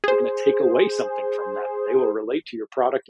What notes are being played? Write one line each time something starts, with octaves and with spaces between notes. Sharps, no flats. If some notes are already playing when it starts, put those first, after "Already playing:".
G#4 C5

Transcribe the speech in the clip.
They're going to take away something from that that they will relate to your product